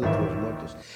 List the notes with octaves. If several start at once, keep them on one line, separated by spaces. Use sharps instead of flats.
A#1 D#2 D#3 E3 E5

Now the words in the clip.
de entre los muertos.